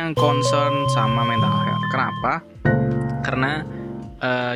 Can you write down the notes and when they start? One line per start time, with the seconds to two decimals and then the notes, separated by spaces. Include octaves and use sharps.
0.17 B2 B4 C6
0.45 C#5
0.85 C3
1.38 A#2 D#3 G3
1.83 A6
2.65 C#2 A#2 A3 C5 F#6 A#6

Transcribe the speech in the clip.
yang concern sama mental health. Kenapa? Karena uh,